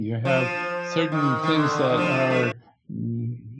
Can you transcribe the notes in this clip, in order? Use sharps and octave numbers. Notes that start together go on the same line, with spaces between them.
F3
D#3
D#3
D3
D#3
F3
A3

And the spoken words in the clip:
You have certain things that are